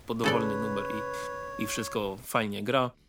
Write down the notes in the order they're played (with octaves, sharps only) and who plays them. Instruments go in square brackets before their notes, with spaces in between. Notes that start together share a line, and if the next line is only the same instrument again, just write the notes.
[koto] C#3 A4 D5 [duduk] B4 [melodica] C#5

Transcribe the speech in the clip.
po dowolny numer i, i wszystko fajnie gra.